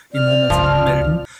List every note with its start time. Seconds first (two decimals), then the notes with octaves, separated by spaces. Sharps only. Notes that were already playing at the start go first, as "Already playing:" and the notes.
0.13 C4 D5 F6
0.50 C#2 F3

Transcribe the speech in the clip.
im Homeoffice melden,